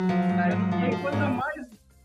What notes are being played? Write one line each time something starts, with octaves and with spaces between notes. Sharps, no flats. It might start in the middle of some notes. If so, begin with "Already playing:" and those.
Already playing: F#3
F3
G#2
G#2
F3
F3
G#2